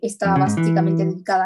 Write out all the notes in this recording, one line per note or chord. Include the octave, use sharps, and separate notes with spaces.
F2
C#3
G#2
E3